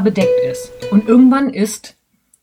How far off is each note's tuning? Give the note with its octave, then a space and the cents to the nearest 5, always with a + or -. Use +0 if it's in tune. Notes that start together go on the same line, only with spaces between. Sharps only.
B4 +15
B4 -5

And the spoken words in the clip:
bedeckt ist. Und irgendwann ist